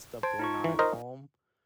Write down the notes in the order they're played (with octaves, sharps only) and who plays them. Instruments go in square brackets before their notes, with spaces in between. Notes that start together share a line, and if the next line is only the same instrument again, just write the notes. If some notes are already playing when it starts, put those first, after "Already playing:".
[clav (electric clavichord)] C5 [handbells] A5 G#6 D7
[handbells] D#4 F4 C#6
[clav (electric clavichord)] E3
A#4 C5 D#5